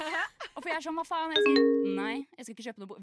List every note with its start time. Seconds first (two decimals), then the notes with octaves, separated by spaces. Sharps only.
1.36 G#4
1.46 C#4
1.56 A#4